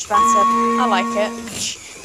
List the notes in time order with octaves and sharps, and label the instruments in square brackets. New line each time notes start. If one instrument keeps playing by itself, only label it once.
[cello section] A#3 A#4 [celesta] C#6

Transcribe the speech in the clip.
ciabatta. I like it.